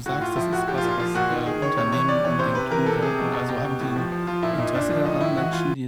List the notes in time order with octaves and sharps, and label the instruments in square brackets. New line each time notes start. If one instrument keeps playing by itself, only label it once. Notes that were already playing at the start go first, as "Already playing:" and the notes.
[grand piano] A2 F#4
A2 F4
F3 E4
A2 F#4
F3 G4
F4
A#2
F4
F3 F4
A#2 F#4
D#3
D#3 G#4
D#3 C#5
C3 C#5
E3 C#5
C3 D5
E3 C#5
C3 C5
C3 B4
E3 A#4
C3 A4
C3 G#4
B2
B2
B2 G4
B2
A2
F3
F3
F3 F4
A#2 E4
A#2 D#4
A#2 D4
F3 D4
A2 D#4
A2 E4
E3 F#4
E3 F4